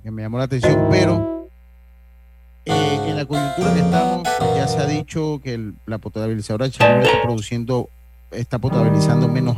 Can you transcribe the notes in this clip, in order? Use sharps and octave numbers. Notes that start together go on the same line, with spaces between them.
D2 G#2 D#3 F3 E4 F#4 C5 D#5
G#2 C#3 D4 F#4
E4 F4 C5
F2 C#3 A#3 G5
F#3 G3 B3
G4 A4 B4 E5 F#5 G#5
F#2 A#2 E3 F#3
G#3 B4 D5 G#5 A5
A4 C#5 A#5
D#3 G3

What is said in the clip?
que me llamó la atención, pero eh, en la coyuntura que estamos, pues ya se ha dicho que el- la potabilizadora de Libre está produciendo, está potabilizando menos